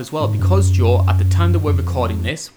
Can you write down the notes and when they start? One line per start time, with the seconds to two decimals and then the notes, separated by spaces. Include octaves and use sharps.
0.21 G#2
0.39 F#2
1.67 F2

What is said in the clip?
as well, because Joe, at the time that we're recording this,